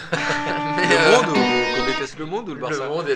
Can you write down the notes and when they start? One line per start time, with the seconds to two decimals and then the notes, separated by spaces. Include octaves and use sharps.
0.12 D4
1.35 A#3 B3 D#4 F#4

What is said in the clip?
Mais, Le euh, monde ou qu'on déteste le monde ou le Barça le monde et